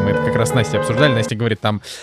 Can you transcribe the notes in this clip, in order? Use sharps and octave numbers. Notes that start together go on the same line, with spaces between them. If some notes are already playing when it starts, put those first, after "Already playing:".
Already playing: D#2 D3 B4
B4
G#4
C5
C5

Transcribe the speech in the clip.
Мы это как раз с Настей обсуждали. Настя говорит, там